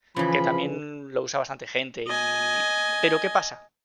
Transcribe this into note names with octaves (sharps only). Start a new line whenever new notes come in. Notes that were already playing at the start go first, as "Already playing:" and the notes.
C#3 E3 F3 B5
D#5 G#5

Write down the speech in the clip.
que también lo usa bastante gente. Y... Pero ¿qué pasa?